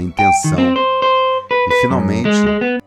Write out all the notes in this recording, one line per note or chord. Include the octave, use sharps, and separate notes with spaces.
G5
D#3
C4
C5
C5
B4
B4
F#2
G#3
G#3
B3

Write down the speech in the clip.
intenção e finalmente,